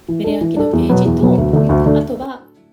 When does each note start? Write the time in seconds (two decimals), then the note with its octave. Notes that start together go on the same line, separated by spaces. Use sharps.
0.08 E3
0.24 D4 A4
0.41 E3
0.56 D4 A4
0.73 E2
0.89 B2 F#3 B3
1.05 E2
1.22 B2 F#3 B3
1.38 D2
1.53 D3 A3 D4
1.69 D2
1.86 D3 A3 D4